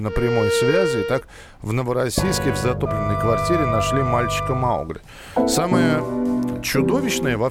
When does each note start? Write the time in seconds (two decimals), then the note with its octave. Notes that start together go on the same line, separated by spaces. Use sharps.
0.11 A#4
2.17 G1 E2 A#2 F#4 B4 C#5
2.86 B4 E5 D6
5.36 A#3 C4 E4 A4 B4 F#5
5.71 B2 G3 D4 E4 C6
6.74 E2 G3 C4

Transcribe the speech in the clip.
на прямой связи. Итак, в Новороссийске в затопленной квартире нашли мальчика Маугли. Самое чудовищное во